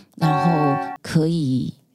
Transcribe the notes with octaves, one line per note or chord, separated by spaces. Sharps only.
C#4 F#4 G5 A5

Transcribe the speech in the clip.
然后可以。